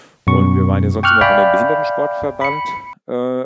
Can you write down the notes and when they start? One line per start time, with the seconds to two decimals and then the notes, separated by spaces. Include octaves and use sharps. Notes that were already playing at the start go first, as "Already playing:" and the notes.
0.27 F#2 B2 C#6
1.03 G5 C#6 D6 F6 F#6
1.21 D5 E5 F5 G5 G#5 B5
2.41 B5 C#7